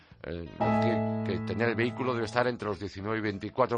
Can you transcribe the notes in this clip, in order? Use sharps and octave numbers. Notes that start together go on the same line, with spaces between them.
A2 A4 D#5 E5 G#5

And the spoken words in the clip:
eh, la que tiene que tener el vehículo debe estar entre los 19 y 24